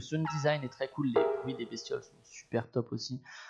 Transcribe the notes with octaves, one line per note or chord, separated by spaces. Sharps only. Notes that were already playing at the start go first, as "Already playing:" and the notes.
G#5 A#5 E6
G4 G#4 A#4 E5